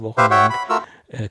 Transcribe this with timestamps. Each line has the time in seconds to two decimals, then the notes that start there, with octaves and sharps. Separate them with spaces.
0.18 G4 B4 C5 E5 F5
0.31 F#4 C#5 E5 F#5 G5
0.50 B5
0.69 A3 F4 F#4 A#4 E6